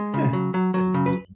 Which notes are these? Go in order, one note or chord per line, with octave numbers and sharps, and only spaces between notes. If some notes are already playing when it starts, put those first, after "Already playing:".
Already playing: G#3
C#3
F#3
F#3
F#3
C#3
B4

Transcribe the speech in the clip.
não,